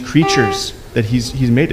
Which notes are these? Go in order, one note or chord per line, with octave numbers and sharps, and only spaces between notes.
G4